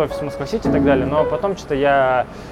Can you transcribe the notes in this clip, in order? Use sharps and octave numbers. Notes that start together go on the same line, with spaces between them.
C#5
E2 C#3 E3 A3 C#4
B4